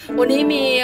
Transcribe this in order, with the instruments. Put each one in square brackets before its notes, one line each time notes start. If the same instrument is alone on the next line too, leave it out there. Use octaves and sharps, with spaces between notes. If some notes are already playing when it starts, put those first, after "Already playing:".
[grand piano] A3 [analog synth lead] D4
[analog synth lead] E4
[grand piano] A3
[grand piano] G3 [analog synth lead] D4
[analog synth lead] C4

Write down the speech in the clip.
วันนี้มี